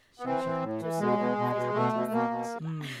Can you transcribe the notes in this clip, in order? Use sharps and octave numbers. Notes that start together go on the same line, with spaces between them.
B3
E3 C4
E3
A2
E3
B2 G#3
B2
B2
B2
B2 A3
B2
B2 A#3
B2